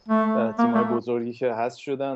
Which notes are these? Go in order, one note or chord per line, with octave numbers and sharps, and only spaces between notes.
A3
A#3
A3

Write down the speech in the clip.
تیمای بزرگی که هست شدن.